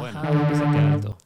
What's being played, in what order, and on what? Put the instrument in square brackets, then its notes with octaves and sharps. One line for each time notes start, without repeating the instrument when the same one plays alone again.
[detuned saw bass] D3 [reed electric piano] D#3
[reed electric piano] D4
G#2